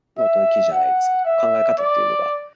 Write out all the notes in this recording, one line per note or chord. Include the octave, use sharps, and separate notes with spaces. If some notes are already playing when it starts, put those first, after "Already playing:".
E5
F#5
E5
D5